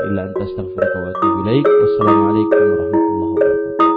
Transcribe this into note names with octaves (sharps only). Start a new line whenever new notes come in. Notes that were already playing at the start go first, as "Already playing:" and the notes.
Already playing: A#4 C#5
F#4
A#4 C#5
D6
E4 D#6
G#4 C#5 E6
D6
E4 D#6
G#4 C#5
E4
G#4 C#5
E4 D#6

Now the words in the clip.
illa anta astaghfiruka wa atubu ilaik. Wassalamualaikum warahmatullahi wabarakatuh.